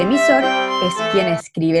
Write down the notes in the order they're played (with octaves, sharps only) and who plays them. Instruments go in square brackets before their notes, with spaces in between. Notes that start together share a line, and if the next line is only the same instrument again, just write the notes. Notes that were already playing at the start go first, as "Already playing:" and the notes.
Already playing: [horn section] G3 C4
[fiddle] E5
[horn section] G3 C4 [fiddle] G5
[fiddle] C6
[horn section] E3 A3 [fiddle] A4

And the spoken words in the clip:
emisor es quien escribe